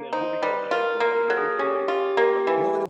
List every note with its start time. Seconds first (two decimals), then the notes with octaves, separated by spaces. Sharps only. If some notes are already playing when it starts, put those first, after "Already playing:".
Already playing: A#3
0.13 D#4 C5
0.42 G3 B4
0.71 F4 A#4
1.00 A#3
1.15 A#4
1.28 F#3 A4
1.37 G#4
1.59 C#4 G4
1.88 F4 G4
2.17 A#3 G4
2.47 E3